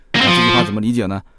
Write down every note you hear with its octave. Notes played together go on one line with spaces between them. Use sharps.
A#3
C4
F3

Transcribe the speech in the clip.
哎，这句话怎么理解呢？